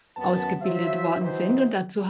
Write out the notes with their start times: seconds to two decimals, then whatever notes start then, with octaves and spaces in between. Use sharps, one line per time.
0.17 F#2 B3 A5
0.61 F#3 F4 C5 E5
1.21 E3 D#4 F#4 C5